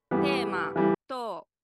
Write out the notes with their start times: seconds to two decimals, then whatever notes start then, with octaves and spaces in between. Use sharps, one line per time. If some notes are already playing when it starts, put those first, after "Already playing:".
0.11 E3 G3 B3
0.76 E3 G3